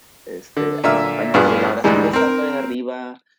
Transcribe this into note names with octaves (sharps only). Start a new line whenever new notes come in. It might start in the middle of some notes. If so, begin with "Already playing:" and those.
D3
A#2 D3 E5 E6 F6
A#1 G2 B3 F4 G#4
D2 G#2 E3 G3 G#3
C4 A#4